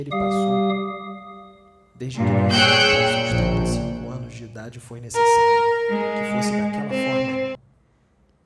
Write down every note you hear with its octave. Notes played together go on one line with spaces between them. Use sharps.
G3 G4 F5 D#6
G2 A#2
G#4 C#5 G5 E6 F#6 G6
A#2
A#1
A#4
G#3
C4